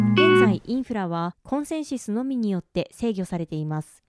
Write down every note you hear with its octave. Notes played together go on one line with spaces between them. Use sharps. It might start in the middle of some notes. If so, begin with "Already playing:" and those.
Already playing: A#2 G#3
F#4